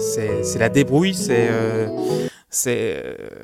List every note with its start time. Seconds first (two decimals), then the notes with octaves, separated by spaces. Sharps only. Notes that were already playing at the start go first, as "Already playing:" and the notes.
Already playing: A2 E3 G#3 A4 C#5
0.28 F#2 D#3 F#3 B4 D#5
1.18 B2 G#3 B3
1.30 F#4 A4
1.41 E4 G#4
1.52 E4
1.64 E4
1.75 D#4
1.86 E4
1.97 D#4 F#4
2.09 D#3 G#3 B3 G#4 B4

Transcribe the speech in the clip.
c'est c'est la débrouille, c'est euh, c'est euh,